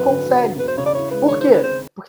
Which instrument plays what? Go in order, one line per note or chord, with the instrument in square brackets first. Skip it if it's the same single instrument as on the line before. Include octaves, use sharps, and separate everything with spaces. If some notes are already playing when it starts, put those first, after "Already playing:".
Already playing: [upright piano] G#1 F#2 F#3 [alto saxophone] B4
[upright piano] D3
F#3
D2
[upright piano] E1 [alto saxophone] B4
[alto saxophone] C5
[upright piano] C#3 [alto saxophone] C#5
[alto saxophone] D5
[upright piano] E4 [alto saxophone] C#5
[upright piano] G#3 [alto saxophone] B4
[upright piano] D#3 [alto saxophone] C#5
[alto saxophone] C5
[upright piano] C4
[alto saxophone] B4
C5